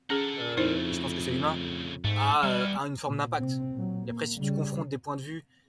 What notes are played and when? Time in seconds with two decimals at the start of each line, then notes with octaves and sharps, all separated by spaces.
0.10 C#4 G#4 A4 F#5
0.57 F2 C#3 A3 D#4 E4 C5
2.04 G#2 A3
2.43 E3 G3 B3
3.05 A#2
3.38 C3 C4
3.74 A#2 F#3
4.06 A#3
4.38 C#3 G3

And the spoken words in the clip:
euh, et je pense que c'est humain a, a une forme d'impact et après si tu confrontes des points de vue